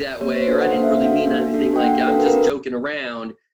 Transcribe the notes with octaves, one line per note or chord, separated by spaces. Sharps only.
A#3 C#5
C5
B4
D4 F#4 A4 C5
F#5
A#3 F5
E5
F5
D4 F#4 A4
A#3
D4 F#4 A4
G5
A#3 F#5
F5
D4 F#4 A4 B4
A#4
B4
C4 A#4